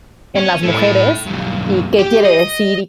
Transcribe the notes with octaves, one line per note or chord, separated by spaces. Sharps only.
C#4
A3 E4
B1 G2
G4
D#5